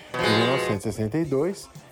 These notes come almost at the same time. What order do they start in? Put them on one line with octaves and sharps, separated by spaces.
B2 F3 G#3